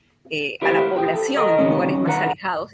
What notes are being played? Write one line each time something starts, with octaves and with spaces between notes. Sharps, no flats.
E4 G4 A#4 C5 D#5 F5
G4 G#4
A4
A#4 D#5
C3 D#3 E3 G3 A#3 C#4
D#3 B4 F#5 A#5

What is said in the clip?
eh, a la población en los lugares más alejados.